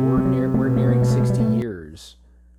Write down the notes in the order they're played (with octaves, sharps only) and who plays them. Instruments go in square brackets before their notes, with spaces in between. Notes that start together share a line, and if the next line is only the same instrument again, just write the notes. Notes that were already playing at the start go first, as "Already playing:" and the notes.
Already playing: [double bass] C3
[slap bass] G3
F#3
A3
[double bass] B2
[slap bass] A3
A#3
G#3
A3
G#3
G3
A3